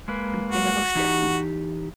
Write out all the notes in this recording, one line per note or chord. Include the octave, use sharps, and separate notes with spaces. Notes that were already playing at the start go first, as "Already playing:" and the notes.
G#3 A#3 B4
F#4
E3 D#4 G4